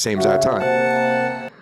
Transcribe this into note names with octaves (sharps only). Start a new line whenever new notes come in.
C#3 F#4 E5
C3 A#3 C5 F#5 A5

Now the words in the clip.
same exact time.